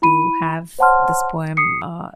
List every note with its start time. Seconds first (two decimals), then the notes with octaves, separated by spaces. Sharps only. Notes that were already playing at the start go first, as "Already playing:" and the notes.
0.02 E4 B5 D#7
0.79 C5 C#5 F#5 A5 C6 F6
1.57 D#6 C7 C#7